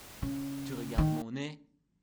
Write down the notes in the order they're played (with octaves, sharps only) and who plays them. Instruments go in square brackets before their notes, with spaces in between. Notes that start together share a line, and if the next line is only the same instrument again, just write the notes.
[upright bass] C#3
D#3